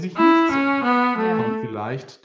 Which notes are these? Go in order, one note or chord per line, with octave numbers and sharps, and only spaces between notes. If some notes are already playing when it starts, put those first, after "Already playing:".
E4
C#4
B3
A3